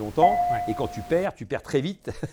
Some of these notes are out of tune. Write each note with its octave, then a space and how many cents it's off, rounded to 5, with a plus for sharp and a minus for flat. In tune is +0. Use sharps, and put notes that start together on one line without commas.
F5 +25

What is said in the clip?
longtemps. Et quand tu perds, tu perds très vite